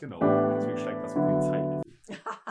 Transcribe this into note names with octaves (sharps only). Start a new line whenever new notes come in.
A2 E3 B3 D4 G4
D3 F#3 B3 E4